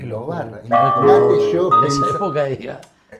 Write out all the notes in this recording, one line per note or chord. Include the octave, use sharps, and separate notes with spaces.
D5 D#5 F5 G5 C#6 D6
D4 E4 F#4 G#4 A#4
A#5 D#6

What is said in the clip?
los barras. Imagínate yo en esa época diga,